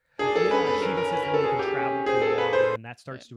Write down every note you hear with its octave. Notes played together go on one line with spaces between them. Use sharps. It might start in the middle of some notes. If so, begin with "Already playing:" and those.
D4 G#4
A4
C#4 B4
B4
C#4 A#4
A#4
B4
A#4
A4
G#4
G4
C#4
C4 G#4
A4
B4
C5